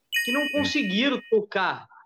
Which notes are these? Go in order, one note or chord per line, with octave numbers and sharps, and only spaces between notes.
A#6 D#7 F#7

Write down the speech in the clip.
que não conseguiram tocar